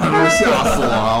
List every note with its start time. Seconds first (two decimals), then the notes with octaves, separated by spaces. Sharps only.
0.13 G#4
0.18 E4
0.23 E5